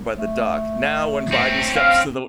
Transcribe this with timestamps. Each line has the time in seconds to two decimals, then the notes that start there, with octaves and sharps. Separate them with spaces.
0.19 A3
1.32 C4 C#4
1.77 F5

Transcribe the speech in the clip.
by the dock. Now, when Biden steps to the